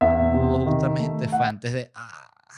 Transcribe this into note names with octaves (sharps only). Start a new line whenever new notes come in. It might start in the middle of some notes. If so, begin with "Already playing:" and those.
E2 E5
C3
D#3
A3
F#5